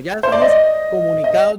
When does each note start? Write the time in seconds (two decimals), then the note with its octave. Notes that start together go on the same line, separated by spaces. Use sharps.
0.23 C5
0.32 D5
0.42 D#5
1.24 D#5